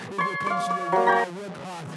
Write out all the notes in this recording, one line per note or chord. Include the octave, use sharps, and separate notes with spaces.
C#5 C6
C#5 F5
C#5
F#3 A#3
C#5 G5 A#5